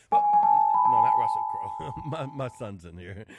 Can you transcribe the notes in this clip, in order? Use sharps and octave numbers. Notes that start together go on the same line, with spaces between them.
G#5
G#5
A5
B5
A5
G#5
A5